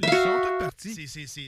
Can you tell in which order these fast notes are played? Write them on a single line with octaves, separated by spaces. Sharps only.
E5 F5 F#4